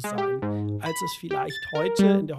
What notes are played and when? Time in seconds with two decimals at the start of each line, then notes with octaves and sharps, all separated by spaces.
0.04 G#3
0.18 G4
0.42 G#2
0.86 B5
1.31 G4
1.50 A6
1.75 A#4
1.99 G3